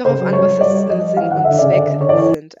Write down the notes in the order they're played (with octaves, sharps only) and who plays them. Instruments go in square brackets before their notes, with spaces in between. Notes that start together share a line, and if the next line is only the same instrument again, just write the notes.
[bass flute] C#3 [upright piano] C5
[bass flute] F#3
[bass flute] G3 [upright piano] C#5
[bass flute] F#3
[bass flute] G3 [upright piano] D5
[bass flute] F3 [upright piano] D#5
[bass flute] E3 [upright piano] F5
[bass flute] D#3 [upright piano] F#5
[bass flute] D3 [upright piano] E5
[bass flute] C#3 [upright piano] D5
[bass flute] D3 [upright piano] D5
[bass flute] D3
[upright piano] C#5
[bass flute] E3 [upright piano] D5
[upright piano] C#5